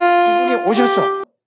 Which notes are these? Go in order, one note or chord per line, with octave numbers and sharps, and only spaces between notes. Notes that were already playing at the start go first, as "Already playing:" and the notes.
Already playing: F4
G4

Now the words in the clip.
이분이 오셨어.